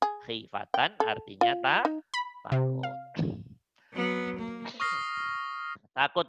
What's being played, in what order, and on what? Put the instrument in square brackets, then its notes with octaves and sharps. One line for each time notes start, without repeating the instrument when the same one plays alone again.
[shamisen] G#4
G5
A4
F4
D#4
[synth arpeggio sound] B5
C3
F5
[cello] F#3 B3
A#3
[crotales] C#6 D#6 F6 A#6 C7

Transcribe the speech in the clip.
Khifatan artinya tak takut. takut